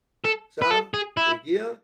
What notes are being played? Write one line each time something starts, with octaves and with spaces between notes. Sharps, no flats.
A4
B4
A4
G#4
E4